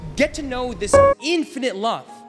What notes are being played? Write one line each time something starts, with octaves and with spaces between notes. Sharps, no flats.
C#5